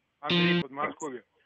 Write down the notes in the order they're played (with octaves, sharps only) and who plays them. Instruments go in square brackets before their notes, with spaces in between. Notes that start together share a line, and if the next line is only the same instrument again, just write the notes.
[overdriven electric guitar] F3